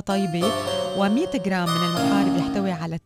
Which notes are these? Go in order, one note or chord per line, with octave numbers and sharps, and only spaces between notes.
F4
G2 F3 G4 C5 E5 C#6
F#3 C5
D5 D#5 F#5 C6
A1 D#3 F5 G#5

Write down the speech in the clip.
طيبة و100 جرام من المحار بيحتوي على